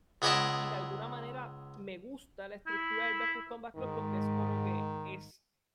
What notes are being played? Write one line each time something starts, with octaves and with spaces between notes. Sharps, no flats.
C#2 B3 G#4 D5 D#5 A5
E4
G#2 D#3